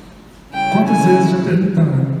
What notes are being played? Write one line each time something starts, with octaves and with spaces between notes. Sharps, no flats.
C#3 G3 C#4 E4 G5
G#5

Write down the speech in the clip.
Quantas vezes já perguntaram,